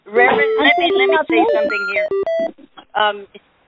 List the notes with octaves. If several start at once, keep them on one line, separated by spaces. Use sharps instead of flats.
G4
A4
F5
G4
E4
D5
F6
D#5
G4
E5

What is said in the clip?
Reverend, And let me think let me say this. something here. Um,